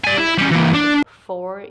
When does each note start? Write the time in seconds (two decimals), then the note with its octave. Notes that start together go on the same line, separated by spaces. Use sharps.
0.05 D5 G#5
0.18 E4
0.38 G3 C#4
0.51 E3 A#3
0.74 D4